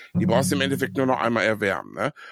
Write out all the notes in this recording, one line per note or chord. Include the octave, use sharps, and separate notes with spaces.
G#2 C#3 F3 F#3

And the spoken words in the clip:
Die brauchst du im Endeffekt nur noch einmal erwärmen, ne?